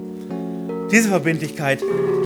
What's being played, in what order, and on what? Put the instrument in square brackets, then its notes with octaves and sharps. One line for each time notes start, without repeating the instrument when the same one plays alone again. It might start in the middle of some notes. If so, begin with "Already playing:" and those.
Already playing: [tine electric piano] F#3 A3 D4 F#4 A#4
F3 A3 C#4 F#4
[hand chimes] A#4
[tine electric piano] A3 D4 F#4 A4 C#5
[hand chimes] G4
[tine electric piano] C#3 F3 A#3 [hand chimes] G#4
[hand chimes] G4
F#4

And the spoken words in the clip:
Diese Verbindlichkeit